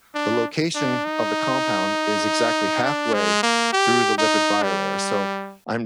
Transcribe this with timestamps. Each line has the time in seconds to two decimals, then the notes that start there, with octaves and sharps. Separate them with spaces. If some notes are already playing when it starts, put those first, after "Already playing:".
0.15 D4
0.75 D4
1.05 D#4
2.84 D4
3.14 G#3
3.43 A#3
3.73 G4
4.18 D#4
4.63 G3